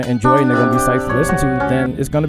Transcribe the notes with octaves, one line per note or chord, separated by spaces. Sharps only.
D4
C3
G4
C#5
F#4
C#4